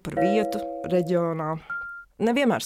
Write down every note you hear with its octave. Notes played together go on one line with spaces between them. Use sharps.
E4 B4 C#5 F5
F6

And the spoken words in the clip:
par vietu reģionā. Nevienmēr